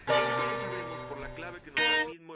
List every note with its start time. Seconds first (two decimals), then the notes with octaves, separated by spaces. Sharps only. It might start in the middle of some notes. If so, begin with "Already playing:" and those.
0.07 B2 A#4 D5
1.78 A#3 D#4